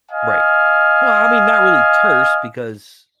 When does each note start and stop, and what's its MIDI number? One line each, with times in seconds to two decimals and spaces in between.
0.11 2.46 75
0.11 2.46 77
0.11 2.46 80